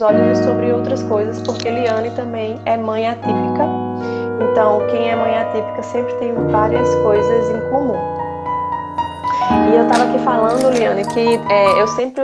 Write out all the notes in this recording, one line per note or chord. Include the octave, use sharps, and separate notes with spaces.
G#2 F#3 A#3 D#4 D#5
F5
G#2 F#3 B3 D#4 G#5
F#5
A#4
B4
D5
F5
D#5
D#5
B4
F2 D3 F3 A#4
B4
B4
B4
G#5
A#5
B5
A#5
A#5
B5
F#5
D#2 D#3 G#3 D#4 G#5
F5
D#5
F5
A#5
A#5
B5
D6